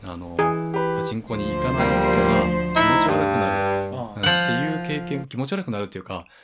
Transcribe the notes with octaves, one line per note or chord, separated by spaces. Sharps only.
E3 G#4
G4 B4
D2 F3 C5
G3 A#3
D#4 E4
G2
F3 F#5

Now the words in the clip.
あの、パチンコに行かないことが気持ち悪くなる。あうん。ってう。いう経験、気持ち悪くなるっていうか、